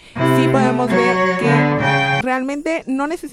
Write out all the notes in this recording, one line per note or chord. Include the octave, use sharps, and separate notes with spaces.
C3 E4
A3
F#3 C#5
D3 B3
C#3 G5